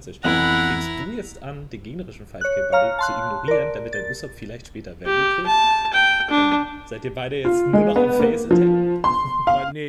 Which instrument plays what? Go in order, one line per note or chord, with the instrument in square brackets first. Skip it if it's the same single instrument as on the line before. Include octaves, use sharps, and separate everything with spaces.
[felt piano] F2 E3 B3 [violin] E4 A#5 [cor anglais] F#5
[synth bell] C#5 F#6
C#5 F5 A#5 F6
A5 C6 F#6
A#4 D5
A6
[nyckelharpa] G4
A5
G5
D4
[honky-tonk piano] F4
G#3
B3
A#3
F3
C6
F5